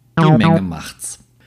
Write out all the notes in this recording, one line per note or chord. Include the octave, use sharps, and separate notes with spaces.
E3
D#3
E3